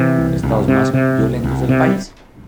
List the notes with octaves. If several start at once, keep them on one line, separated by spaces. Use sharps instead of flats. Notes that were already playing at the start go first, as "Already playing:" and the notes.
Already playing: C3 E3
C2
C2
C3
C3
C2
C2
C3
G3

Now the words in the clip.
estados más violentos del país.